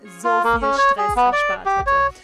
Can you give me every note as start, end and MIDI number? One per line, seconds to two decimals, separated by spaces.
0.25 0.42 65
0.44 0.56 58
0.62 0.76 61
0.78 0.92 73
0.98 1.14 68
1.16 1.29 59
1.32 1.54 74
1.66 1.81 67
1.87 2.07 73